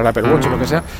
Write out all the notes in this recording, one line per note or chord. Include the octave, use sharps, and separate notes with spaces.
A#2
D3
C3
F2
E2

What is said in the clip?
el Apple Watch o lo que sea,